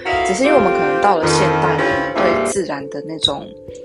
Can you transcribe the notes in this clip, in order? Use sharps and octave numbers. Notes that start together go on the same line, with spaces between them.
E4 F#4 A#4 D#5 F5
C4 F4 G4
F2 D#3
C#4 E4 F4 G4 B4 C#5
F2 A#2 G3 G#3 D#4 E5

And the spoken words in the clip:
只是因为我们可能到了现代呢，我们对自然的那种